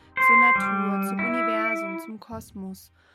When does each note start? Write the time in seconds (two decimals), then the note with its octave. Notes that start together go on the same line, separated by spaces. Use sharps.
0.17 C5
0.56 G3
1.19 E4